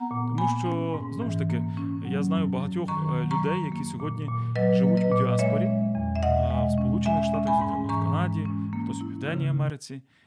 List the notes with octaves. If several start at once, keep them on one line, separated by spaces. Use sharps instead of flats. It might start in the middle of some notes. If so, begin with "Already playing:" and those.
Already playing: B3 F#5 A#5
A#2
A#3 G#5 B5
C#4
G#2
E3
A#3
C#4
F#3
F#2
F#2
D#3 A#5 C#6
F#3
A#5 C#6
F#2
A#3
A#2
A#2
F#3 B4 D#5
A#3
B4 D#5
A#2
G#3 C#5 E5
C#4
E2
E5
B2 D#5 F#5
G#3
C#4
G#3 E5 G#5
C#4
G#5 B5
G#2
E3 A#5 C#6
G#3
C#4
A#3
E4
C#3